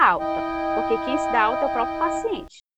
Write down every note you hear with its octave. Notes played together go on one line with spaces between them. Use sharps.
E4 D#5 G5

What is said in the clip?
alta, porque quem se dá alta é o próprio paciente.